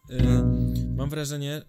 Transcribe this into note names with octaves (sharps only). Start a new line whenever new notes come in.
A#1 B2